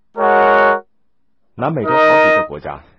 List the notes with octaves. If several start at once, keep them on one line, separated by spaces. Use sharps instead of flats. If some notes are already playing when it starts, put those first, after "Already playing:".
G#3 F#4 A#4 C#5 F#5
D#4 A#4 D#5